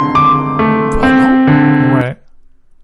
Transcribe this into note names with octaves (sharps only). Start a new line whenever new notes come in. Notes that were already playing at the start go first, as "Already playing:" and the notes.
Already playing: D3 C4 C6
D3 D6
A3
C4
D3